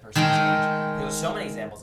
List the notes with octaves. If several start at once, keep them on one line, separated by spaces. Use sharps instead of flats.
D#3 G#3 A3 G5